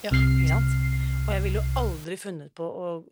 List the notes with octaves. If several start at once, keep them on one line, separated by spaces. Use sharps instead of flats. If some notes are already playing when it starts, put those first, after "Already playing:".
C2 C3 F6 C7